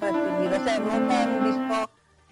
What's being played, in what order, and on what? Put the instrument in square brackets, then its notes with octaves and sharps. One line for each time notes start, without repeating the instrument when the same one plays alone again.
[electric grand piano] E4
D4
D4
C4
A3
C4
D4
C4
C4